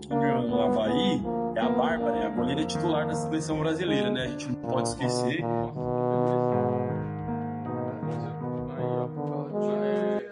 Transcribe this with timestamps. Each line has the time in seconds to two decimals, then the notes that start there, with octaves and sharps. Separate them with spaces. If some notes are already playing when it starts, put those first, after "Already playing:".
Already playing: D2 G#3
0.11 A#3 D4
0.49 D2 B3
0.87 B3 G#4
1.24 F3 A#3
1.61 A#3 B3
1.99 A#3 D4
2.37 F2 A#3
2.75 D#3
3.13 D#3
3.51 F2
3.88 D3 G#3
4.26 D4
4.63 A#2 F4
5.01 B2 D3
5.39 A#2 D#3
5.76 B2 D#3
6.14 D#3
6.52 G#2
6.90 D#3
7.28 A#3
7.65 B2 D#4
8.03 A#2 D#3
8.40 B2 B3
8.77 B2 D#3
9.16 D3 B3
9.53 F#3 G#3
9.91 F#3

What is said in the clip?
Kimber Havaí é a Bárbara, é a goleira titular da seleção brasileira, né, a gente não pode esquecer. Nossa, que delícia. Maravilha. Aí, ó. Eu tinha, Mas- eu